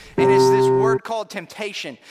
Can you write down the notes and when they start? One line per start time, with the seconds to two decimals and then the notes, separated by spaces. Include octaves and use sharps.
0.18 C3